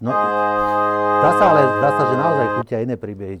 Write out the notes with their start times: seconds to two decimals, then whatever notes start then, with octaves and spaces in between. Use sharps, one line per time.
0.08 G#2 G#4 C5 D#5